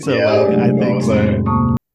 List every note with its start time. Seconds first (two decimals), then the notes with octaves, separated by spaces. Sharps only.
0.03 G2 C#4
0.27 G4 G#4 C5 D5 D#5 G#5
0.44 C3 F#3 G#3 A3 D4
1.01 F2 A2 G#3 B3 C4
1.46 D2 C3 A#3 A5 C#6 D#6